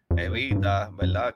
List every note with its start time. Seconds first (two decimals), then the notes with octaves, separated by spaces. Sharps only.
0.11 F2
0.51 G#2
0.56 G2
1.02 F#2